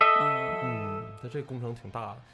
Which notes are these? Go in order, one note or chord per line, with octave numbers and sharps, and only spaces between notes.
A4 D#5 E5